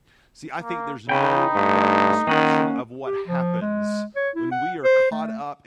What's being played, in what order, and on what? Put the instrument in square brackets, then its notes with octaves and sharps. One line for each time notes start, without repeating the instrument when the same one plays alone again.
[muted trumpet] A#3
[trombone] C#3 [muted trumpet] D#4 [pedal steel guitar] B4 G5
[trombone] G2 [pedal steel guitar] A3
[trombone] D#3 [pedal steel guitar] A#3 C#4 F#5
[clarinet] G4
F3
G#3
C#5
E4
F#5
C5
A3